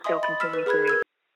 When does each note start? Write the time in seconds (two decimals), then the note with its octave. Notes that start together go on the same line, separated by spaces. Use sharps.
0.04 D#5 E5 G#5 C6 D#6
0.23 B5 A6
0.40 E6 F6 B6 E7
0.53 B4
0.66 G#4 B4 B5 F#6 G#6
0.88 A#4 E6 G#6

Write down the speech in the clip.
still continue to